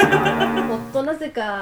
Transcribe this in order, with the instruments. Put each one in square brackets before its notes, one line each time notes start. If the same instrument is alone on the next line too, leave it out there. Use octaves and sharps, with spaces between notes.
[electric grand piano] D#2 D3 [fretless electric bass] A#3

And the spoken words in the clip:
夫なぜか